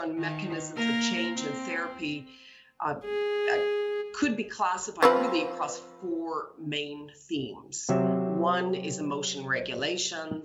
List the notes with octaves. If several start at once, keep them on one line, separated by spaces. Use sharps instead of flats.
D#3
A#3 A#4
C4
G#4
F3 C4 B4
C3 F#3 C4 E5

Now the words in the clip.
on mechanisms of change and therapy uh, uh, could be classified really across four main themes. One is emotion regulation.